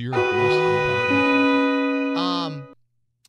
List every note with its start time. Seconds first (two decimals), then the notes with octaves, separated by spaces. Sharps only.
0.13 F#4 B4 D#5 G5
1.10 C#4